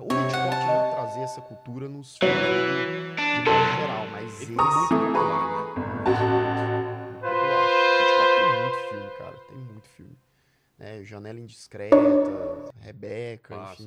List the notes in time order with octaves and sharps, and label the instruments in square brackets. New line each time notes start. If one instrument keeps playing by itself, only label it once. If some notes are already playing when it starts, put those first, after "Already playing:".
[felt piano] C3 [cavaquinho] C#5
[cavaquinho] F#5
A5
[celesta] D#5
[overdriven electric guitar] E3 [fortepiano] F#3
[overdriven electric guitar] D4
[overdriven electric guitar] C3 F#3 [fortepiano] A4
[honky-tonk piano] A#5 C#6 D#6
E3 A3
G#4 B4 A#5 C#6
G1
A1 F#4 A5
[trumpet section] F4 B4 C5
[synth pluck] D4 D#4 C#5